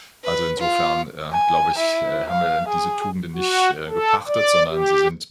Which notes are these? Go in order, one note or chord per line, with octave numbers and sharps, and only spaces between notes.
B4
F4
G#5
E4
F5
G#4
F#4
A4
D5
G4